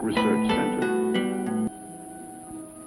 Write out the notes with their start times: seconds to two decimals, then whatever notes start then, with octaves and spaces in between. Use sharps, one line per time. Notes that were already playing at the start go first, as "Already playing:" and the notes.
0.17 A2 B4
0.49 G3 B3 A4
0.82 A2 F#4
1.14 G3 B3
1.46 A2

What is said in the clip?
Research Center.